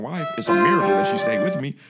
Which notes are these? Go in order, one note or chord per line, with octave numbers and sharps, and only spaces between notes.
E5
F4 C5
G3
D5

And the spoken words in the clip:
wife, it's a miracle that she stayed with me